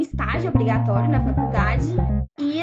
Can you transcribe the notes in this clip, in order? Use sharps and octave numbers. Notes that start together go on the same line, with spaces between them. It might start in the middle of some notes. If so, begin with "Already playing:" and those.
C2
A#2
A#2 C4
A#2
A#2
C2 A#3
C4
C2 C#4
C2 F#3
A#2 D#3
C2 F3
G#3